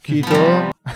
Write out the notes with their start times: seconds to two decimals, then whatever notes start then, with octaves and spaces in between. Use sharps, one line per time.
0.23 B3
0.27 F3
0.31 G3
0.34 C3